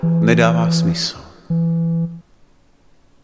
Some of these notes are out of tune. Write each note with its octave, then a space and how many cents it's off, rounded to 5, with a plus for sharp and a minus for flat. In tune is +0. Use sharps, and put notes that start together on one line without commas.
E3 +20
E3 +15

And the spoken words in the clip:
nedává smysl.